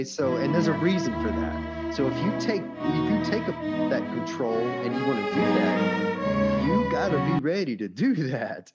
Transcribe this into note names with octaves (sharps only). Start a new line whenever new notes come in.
G#2 E3 A#3 E4
D#2 D#3 A#3
E4
B2 G#3 C#4
E2 B2 A#3 D#4 F#4
E4
G#2 E3 B3 D#4
E4
B2 G#3 C#4 F#4
G#4
G#2 F#3 B3 D#4
A#4
D#2 C#3 G#3 C#5
B4
C#3 F#3 C#4 F#4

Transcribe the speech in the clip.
Mm-hmm. So, and there's yeah. a reason for that. So if you take, if you take a, that control and you want to do that, you got to be ready to do that.